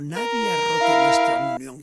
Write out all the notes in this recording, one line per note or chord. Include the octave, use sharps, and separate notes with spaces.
A#4
E4 F5